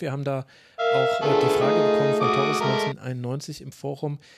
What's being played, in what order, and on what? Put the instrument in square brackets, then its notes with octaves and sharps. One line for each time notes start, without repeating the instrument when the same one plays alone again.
[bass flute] A#4 [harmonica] E5 F5
[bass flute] D3 [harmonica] A3 B3 A4 [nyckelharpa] F4 G#4
[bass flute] A3 [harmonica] D#4
[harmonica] F#4 D6 D#6
[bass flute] G#3 [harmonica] A3 A#4 A#5